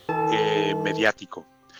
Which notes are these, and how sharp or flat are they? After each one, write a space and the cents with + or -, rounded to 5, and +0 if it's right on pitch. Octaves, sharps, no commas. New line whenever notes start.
E3 -45 A4 +20 A5 -25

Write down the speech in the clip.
eh, mediático.